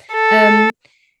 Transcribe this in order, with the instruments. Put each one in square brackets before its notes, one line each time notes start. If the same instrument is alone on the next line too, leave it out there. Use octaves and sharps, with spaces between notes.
[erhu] A4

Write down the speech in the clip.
ähm,